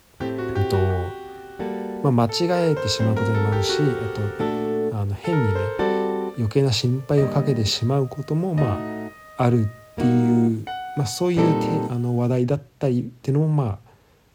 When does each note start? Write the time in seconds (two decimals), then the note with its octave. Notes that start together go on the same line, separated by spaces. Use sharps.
0.20 A2 A3 C4 G4
0.38 F#4
0.55 G4
0.73 F#4
0.90 G4
1.59 G3 A#3 F#4 A4
2.29 A4
2.52 A#4
2.77 C5
2.99 F#3 A3 C4 C5
3.16 A#4
3.34 A4
3.52 G4
3.69 F#4
4.39 A#2 A3 D4 F#4 A4
5.24 A4
5.33 A#4
5.55 C5
5.79 G3 C4 F#4 A4 D5
7.18 D3 G3 A#3 D#5
8.58 A2 A3 D#4 F#4 D#5
9.97 G3 A#3 D#4 F#4
10.67 F#5
11.37 A#2 G3 C4 D#4 A4